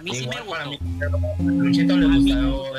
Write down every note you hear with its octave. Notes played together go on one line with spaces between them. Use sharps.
F2
F3 C#4
G1